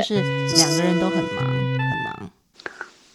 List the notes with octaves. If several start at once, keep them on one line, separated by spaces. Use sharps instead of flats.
C#3 B4
E4
C3
A5